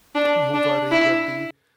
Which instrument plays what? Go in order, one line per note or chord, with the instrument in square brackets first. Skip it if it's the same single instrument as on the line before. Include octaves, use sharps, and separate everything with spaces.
[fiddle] D4
D4
E4